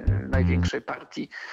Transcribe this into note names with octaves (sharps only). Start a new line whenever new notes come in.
G2
F2